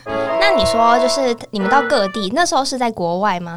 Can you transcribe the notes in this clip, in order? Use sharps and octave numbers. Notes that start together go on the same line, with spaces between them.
A2 C#4 G#4
E4 B4 C#5 E5 A#5 C6
G3 A#3 A4 B4
D5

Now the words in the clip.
那你说，就是你们到各地，那时候是在国外吗？